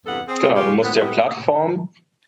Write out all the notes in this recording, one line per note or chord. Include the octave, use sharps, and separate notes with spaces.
E2 G2 C3 B3 A4 F#5
C4 G#4
G#3 C#4 F4 G4
A#2 D3 B3 C4
C3 B3 E4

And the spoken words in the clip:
Genau, du musst ja Plattform